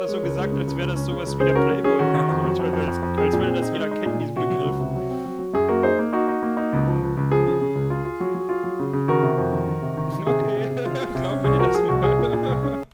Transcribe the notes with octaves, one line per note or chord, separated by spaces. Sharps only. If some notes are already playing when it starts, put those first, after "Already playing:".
Already playing: A#4 C#5
G#3
C#2
G#3
C#3
C#2
C#2
C#4
C#3
C#2
C#3 G#4 C5
C#4 F#4 A#4
F#3
C#4 G#4
D#3 F#4
D#3
F2
F#3
F2
F2
F2
F2
C4 G#4
A#2
C4
D#4
G#3
D#4
A#2
A#2
C3 F#4
F#3
C#2
C3
F#3
C4
F#3
F#3
F#2 G#4
A#3 F#4 A#4
D#4 G#4 C5
A#3
D#4 F#4
D#4
A#3
D#4
C#2
F3
C#2
C#2
F3 G#4
C#3
C#3
C#2
F4
F4
F#3
F#3
F4
F#3
C#3
C#3
D#3 F#4 A#4
C3
F2
D#3
D#3
C3
D#3
D#3
C3 G#4
C3
C3
C3
F4
F4
C3
C#4
C2 G#4
F3 F#4 A#4
F3 G#4
C2 F#4
C2 G#4
A#2
A#2
C2
C#4